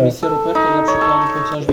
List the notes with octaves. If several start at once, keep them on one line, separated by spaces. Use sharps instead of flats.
A4
D#4
C#5
A4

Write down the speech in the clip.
Komisja Ruperta dla przykładu chociażby.